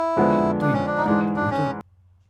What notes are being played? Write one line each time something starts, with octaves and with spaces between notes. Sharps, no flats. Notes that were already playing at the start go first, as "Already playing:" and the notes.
Already playing: E4
F2 D3 F3 G#3 B3
D4
C#4
D4
D#4
G#2 E3 G#3 D4
D4
C#4